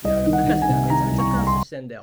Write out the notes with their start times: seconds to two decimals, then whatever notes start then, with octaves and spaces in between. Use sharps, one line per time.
0.04 C2 D#5
0.26 D#3
0.33 F#5
0.48 D#3
0.62 G#5
0.69 C3
0.90 D#3 A#5
1.12 C2
1.18 C#6
1.33 C2
1.47 C6